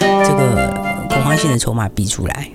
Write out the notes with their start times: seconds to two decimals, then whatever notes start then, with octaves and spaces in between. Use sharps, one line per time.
0.01 G3 D#5
0.18 D5
0.37 F5
0.56 F5
0.83 F5
1.10 A3 F5
1.29 D#5
1.37 A3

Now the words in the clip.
这个恐慌性的筹码逼出来。